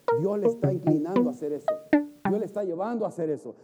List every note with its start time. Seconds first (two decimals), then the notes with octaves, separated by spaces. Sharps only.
0.08 A#4
0.45 A#3
0.64 C#3
0.87 D#3
1.16 B3
1.68 D#5
1.93 D4
2.25 G3